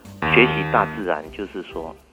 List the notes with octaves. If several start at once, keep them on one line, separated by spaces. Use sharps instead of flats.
D#2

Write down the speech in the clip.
学习大自然，就是说，